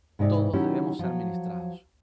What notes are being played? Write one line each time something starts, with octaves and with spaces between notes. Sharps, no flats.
G#2 C3 D#4 D5 E5
D#3 F#3 C#4 E4 G4
F3 F#3